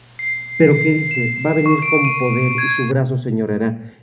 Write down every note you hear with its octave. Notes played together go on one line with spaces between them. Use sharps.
C7
C7
E7
C#6
D7
D#7
G#6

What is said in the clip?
pero ¿qué dice? Va a venir con poder y su brazo señorará.